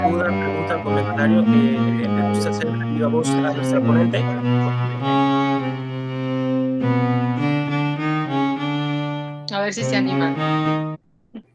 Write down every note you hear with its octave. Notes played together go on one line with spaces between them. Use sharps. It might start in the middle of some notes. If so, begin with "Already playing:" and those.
Already playing: F#2 F#3
G2 G3
G#2 G#3
A2 A3
A#2 A#3
A#2 A#3
G#2 G#3
A#2 A#3
C#3 C#4
C3 C4
A#2 A#3
B2 B3
B2 B3
C#3 C#4
C3 C4
B2 B3
D3 D4
D3 D4
D#3 D#4
C#3 C#4
D3 D4
C3 C4
C#3 C#4
D#3 D#4